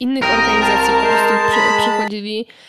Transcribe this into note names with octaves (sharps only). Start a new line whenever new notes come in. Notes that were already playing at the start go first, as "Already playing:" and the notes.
C2 A#4 D#5 G5
F4 A5
G#3 C5
B5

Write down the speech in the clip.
innych organizacji po prostu przy, przychodzili